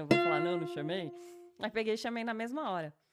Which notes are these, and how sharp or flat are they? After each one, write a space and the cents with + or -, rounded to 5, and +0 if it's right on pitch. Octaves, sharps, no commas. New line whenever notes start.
F4 +5 F5 -30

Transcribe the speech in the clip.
Eu vou falar, não, não chamei. Aí peguei e chamei na mesma hora.